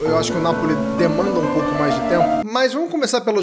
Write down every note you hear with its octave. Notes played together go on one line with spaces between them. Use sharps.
A#2 A4
A3 B4
A3 B4
C#4
D4
B3
D4 C5
D5
D4
E5
A#3 F5
E5
D#4
F5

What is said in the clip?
Eu acho que o Napoli demanda um pouco mais de tempo, mas vamos começar pela